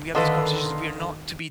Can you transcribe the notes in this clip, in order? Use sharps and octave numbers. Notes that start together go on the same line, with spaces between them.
D3 D#3 A4 B4 D#5 F5 C6